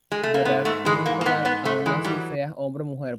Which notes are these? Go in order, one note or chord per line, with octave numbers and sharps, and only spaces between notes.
G#3
A3
A#3
G#2 B3
G#2 A3
E3 G#3
G#2 A#3
A#3
G#2 B3
G#2 B3
G#2 A3
E3 G#3
F#3 G3